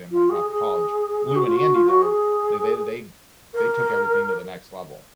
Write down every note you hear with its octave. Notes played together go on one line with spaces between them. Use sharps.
F4
G#4
G#4
G#4
F#4
F4
F#4
F4
F#4
G#4
A#4